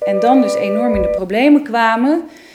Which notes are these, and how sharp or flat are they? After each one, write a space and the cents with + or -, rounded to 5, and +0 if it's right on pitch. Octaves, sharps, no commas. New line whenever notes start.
B4 +0 D5 +25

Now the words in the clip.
En dan dus enorm in de problemen kwamen